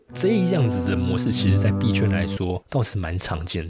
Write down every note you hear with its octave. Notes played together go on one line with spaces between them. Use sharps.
B2
G2